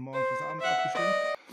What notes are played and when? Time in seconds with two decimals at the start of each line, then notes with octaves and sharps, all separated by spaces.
0.13 C5
0.60 E5 F#5
0.93 D5 D#5